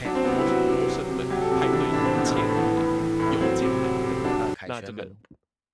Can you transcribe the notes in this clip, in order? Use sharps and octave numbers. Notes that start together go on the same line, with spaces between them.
F#3 D4
C4
C3 B3
E4
F#3 F#4
C3
F#3
C3
F#3 G4
A4
C3 F#4
E4
E3 D4
E4
A2 D4
C4
E3 B3
A2
A3
E3 B3
A2
E3
A2
F#3 C4
C3
F#3
C3
F#3 D4